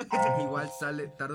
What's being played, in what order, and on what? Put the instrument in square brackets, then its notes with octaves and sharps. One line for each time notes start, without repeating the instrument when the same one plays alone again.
[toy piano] C5 D#5 F5 G5 A#5 C6